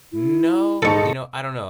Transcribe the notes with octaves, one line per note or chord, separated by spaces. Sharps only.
E4
G#2 D#4 A4 A5 C#6